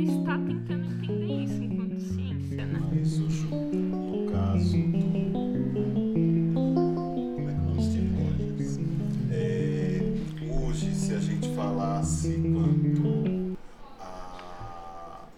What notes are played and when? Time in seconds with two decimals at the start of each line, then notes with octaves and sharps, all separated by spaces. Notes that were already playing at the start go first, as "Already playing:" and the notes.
Already playing: F3 D#4
0.09 C#4
0.28 F3
0.49 A#2
0.69 F3
0.90 A#2
1.09 G#3
1.30 C#4
1.50 G#3
1.71 F#3
1.91 F#3
2.10 F#2
2.31 C#3
2.51 C#3
2.71 E3
2.92 D#3
3.12 D#3
3.33 D#3
3.52 D4
3.72 F#3
3.93 F#4
4.13 G#3
4.33 F#2
4.54 F3
4.74 E3
4.94 G3
5.15 G3
5.35 B3
5.55 C3
5.76 G#3
5.96 A3
6.16 E3
6.36 E3
6.56 C4
6.76 F4
6.97 F4
7.17 B3
7.38 D3
7.57 F2
7.78 A3
7.98 F#3
8.18 D3
8.39 G#3
8.60 C#3
8.79 E3
9.00 G#3
9.19 B2
9.41 G#3
9.60 D3
9.81 F#3
10.00 A3
10.21 D#3
10.42 D#3
10.62 D#3
10.82 G3
11.02 G3
11.22 D#3
11.43 B3
11.62 D#3
11.83 D#3
12.03 E2
12.24 E3
12.44 E3
12.64 D3
12.84 D3
13.05 A3
13.25 F#3